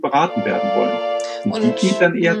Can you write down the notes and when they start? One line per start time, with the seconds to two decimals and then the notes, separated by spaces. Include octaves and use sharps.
0.25 A#3 F4 A4 D5 F5
1.57 A3 E4 A4 C5 E5